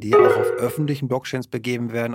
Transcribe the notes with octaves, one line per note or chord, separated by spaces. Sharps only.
G#4
F#4
B4
A#4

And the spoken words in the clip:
die auch auf öffentlichen Blockchains begeben werden?